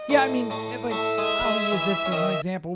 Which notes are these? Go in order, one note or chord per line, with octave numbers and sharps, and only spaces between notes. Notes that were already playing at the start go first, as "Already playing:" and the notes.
Already playing: D#5
A2 A3
A2 A3
A2 A3 E5
G#3 G#4
G#3 G#4
E3 E4
C#4
D#3 D#4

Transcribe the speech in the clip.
Yeah, I mean, if like I'll use this as an example.